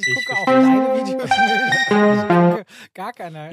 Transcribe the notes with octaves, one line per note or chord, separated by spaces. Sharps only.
B6
C4
G5
G5
A#6
G#3
F3